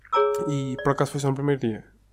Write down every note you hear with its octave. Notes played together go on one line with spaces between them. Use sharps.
G#4 C#5 G#5 A#5 D6 E6
D5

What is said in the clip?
E por acaso foi só no primeiro dia.